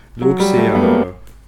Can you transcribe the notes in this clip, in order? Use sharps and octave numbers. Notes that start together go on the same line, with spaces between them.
F#3
G3
A3
B3
A#3